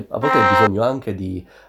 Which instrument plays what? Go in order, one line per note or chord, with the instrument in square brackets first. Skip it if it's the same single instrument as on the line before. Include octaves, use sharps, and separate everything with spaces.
[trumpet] C4 [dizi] A#5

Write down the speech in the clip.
A volte hai bisogno anche di